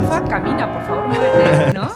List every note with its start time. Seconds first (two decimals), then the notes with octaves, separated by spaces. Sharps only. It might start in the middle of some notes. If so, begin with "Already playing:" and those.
Already playing: E1 D2 C#3 F3 C4 C#4 D#4 F#4
0.43 A#1 A#2 F3
0.88 G#4
1.10 A#4
1.21 C5
1.33 G1 G2 E3 C5